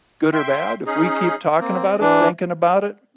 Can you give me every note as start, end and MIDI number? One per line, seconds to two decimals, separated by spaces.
0.33 0.73 76
0.33 0.73 79
0.33 0.73 84
0.86 1.35 61
0.86 1.35 63
0.86 1.35 68
1.60 1.85 58
1.60 1.98 60
2.00 2.27 44
2.00 2.29 52
2.00 2.29 62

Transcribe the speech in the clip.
good or bad, if we keep talking about it, thinking about it,